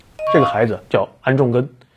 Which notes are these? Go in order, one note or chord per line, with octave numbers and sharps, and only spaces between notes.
D#5
C#6
F5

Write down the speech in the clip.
这个孩子叫安重根。